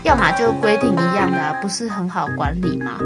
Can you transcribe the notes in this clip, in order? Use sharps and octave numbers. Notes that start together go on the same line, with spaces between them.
B3
C4
C#4 G5
C#4 G#5
C4
G5